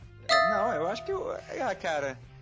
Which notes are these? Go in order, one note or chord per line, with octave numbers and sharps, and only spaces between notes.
E5 F5 D#6 E6 A6